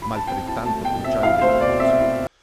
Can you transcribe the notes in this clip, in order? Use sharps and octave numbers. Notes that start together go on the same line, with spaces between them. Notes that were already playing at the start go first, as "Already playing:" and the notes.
B5
A5
C4 G5
E4 A5
A3 A5
B2 G5
C4 E5
E4 F5
A3 C5
B2 D5
C4 E5
E4